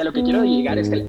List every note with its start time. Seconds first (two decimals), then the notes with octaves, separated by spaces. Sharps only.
0.14 B3
0.68 G#2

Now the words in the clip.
a lo que quiero llegar es que